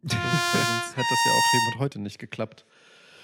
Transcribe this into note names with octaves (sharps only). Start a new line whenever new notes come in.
F4
A#5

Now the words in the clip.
So, weil sonst hätte das ja auch jemand heute nicht geklappt.